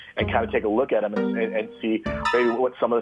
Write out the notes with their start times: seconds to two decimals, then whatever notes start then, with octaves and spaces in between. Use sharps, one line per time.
0.20 C2 F#2 G#3
1.16 G3 B3 A#4
2.05 G#1 C#2 A3 D5
2.25 A#5 B5 D#6 E6 A6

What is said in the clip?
and kind of take a look at him and, and see maybe what some of